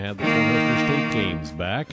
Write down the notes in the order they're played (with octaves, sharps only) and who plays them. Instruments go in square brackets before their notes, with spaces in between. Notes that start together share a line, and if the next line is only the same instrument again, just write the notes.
[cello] D#3 A#3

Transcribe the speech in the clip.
have the Cornhusker State games back,